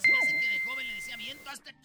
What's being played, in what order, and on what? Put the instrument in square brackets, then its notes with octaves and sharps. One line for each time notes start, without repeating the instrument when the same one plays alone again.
[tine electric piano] C7